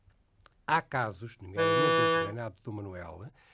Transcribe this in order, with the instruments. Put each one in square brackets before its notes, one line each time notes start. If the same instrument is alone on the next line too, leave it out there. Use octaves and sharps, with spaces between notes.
[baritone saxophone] E3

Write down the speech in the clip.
há casos, nomeadamente durante o reinado de Dom Manuel,